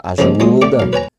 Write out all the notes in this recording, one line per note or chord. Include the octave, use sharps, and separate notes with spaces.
C#3 F3 A3 A#3 C4 D#4
F#3 G#3 C#5 C6 D#6
D3 A3 G4 D5 C#6 D6
B1 F5
B4 C#5 G#5 A#5